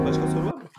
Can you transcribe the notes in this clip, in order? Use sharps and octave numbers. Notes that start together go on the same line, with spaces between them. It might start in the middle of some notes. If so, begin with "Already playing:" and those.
Already playing: D#2 D#3 F#3 C4 F#4